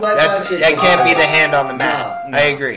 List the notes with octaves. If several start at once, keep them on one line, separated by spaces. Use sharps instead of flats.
D#5
F5
G4 E5 C#6 D#6
F#5 G#5
G4 E5 A#5
F5